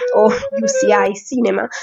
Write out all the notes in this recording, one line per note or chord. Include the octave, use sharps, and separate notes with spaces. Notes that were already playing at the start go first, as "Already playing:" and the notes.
Already playing: B4
C#5
C#5
C#5
C5
B4